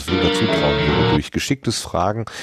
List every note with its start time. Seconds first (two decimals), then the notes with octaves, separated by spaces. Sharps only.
0.09 G3 B3 D4 F4 A#4
0.21 G3
0.35 F#3
0.48 D#3 A3 C#4 E4
0.79 D#3
0.88 A#2 D3 F#3 A#3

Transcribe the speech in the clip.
auf jeden Fall zutrauen würde, durch geschicktes Fragen